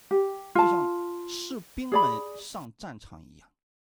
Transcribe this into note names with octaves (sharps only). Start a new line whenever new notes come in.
G4
F4 A5
G#4 D5 B5